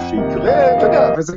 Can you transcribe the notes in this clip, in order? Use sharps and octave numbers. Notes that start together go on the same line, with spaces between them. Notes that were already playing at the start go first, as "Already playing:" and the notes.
Already playing: F2 F#5
C3 D#3 A#3
F2 F5
F5
C3 D#3 A#3 D#5
D#5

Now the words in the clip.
שיקרה, אתה יודע, וזה